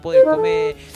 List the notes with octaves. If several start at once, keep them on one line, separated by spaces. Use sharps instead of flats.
C5
D#4
A4